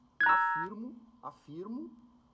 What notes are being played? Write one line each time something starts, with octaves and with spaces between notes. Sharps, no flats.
A#5 E6 F#6 G#6